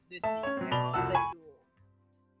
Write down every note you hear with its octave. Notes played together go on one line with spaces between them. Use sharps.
A3 E5 A5
C#4 C#5
F#3 C4
B2 D5 B5 F7 G7
C2 F2 F#4 F#5 A5 E6
G#5 B5 C#6